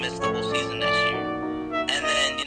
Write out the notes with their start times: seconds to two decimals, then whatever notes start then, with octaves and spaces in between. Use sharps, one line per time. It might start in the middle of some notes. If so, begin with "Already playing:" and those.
Already playing: A2 F3 A3 C#4
0.21 A2 F3 A3 C#4 C#5
0.51 A2 F3 A3 C#4 D5
0.81 A2 F3 A3 C#4 D5
1.12 A#3 D#4 F#4
1.43 A#3 D#4 F#4
1.72 A#3 D#4 F#4 E5
2.02 A#3 D#4 F#4 D#5